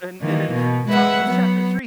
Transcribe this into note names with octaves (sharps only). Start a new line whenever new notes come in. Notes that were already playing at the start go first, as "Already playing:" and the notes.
D#3 E3 A#3
B2
G#3 B4 E5 F#5
F#3 B3